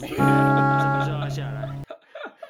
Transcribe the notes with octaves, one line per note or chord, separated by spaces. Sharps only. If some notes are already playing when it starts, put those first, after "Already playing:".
C#3 G#3 C#4 D#4 F#4